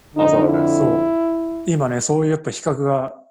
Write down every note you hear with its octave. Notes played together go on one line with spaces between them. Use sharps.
F2 D3 D#4
E4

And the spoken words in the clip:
アザール。そう。今ね、そういうやっぱ比較が、